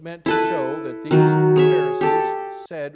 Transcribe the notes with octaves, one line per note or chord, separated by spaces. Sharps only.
E4 A4 B4
D#3 F#3 F#4
G#4 C#5 E5
G4 A4